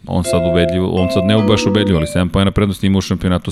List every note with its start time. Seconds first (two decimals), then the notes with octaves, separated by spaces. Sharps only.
0.24 F4 C5 E5
0.97 C4 C5 E5
1.37 A#3 D4 D#4 F4 B4
1.94 D5